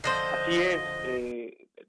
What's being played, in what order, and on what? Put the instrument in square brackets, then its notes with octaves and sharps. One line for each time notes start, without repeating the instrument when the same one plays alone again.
[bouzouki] D3 F3 C5 [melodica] D#5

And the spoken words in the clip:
Así es, eh,